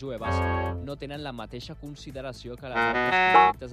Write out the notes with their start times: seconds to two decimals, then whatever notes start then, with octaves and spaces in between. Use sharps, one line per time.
0.23 F2 F3 G3 C#5
2.75 A#2
2.94 B2
3.11 F#3
3.34 A#4 G#5 C#6